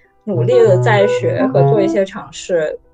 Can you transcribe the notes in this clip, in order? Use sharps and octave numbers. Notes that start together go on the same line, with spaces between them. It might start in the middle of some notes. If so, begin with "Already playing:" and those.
B2
F#4
B2
B4
A#2
C4
C#3
E4